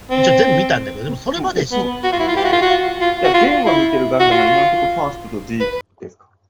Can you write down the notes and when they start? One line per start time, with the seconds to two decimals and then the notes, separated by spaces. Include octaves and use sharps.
0.10 C4
1.72 B3
2.04 F#4
2.12 F4
2.20 E4
2.28 F4
2.37 G4
2.45 F#4
2.53 F4
2.62 F#4
3.01 F4
3.24 F#4
3.34 F4
3.66 E4
4.20 F#4
4.31 F4
5.61 B4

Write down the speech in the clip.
一応全部見たんだけど、でもそれまで知ったんで、じゃあ全話見てるガンダムは今のところファーストと G ですか？